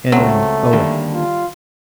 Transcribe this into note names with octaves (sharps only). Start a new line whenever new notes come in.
C#2 F#3 A3 C4
D3 D#3 G3 A#3
F4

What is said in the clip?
N N O N.